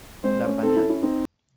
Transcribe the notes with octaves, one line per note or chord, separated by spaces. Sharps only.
G#3 C4 C5
A3 C#4
C4 D#4 A4
C#4 E4
C#4 E4
C4 D#4